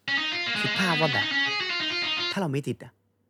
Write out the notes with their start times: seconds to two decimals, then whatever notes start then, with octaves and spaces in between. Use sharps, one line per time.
0.08 C#4
0.18 D#4
0.32 F4
0.46 A#3
0.55 G#3
0.66 G#3
0.75 A#3
0.89 B3
1.03 B3
1.13 C#4
1.22 D#4
1.32 C#4
1.46 G#4
1.61 F#4
1.70 F4
1.80 D#4
1.90 F4
2.03 D#4
2.17 F4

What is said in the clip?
คิดภาพว่าแบบถ้าเราไม่ติดอะ